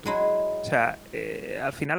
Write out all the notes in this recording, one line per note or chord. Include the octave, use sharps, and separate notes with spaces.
F#3 G#3 E4